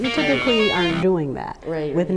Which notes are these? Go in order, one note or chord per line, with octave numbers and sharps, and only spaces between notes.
A#3
G3
B2
D#4
C#5
F4
C2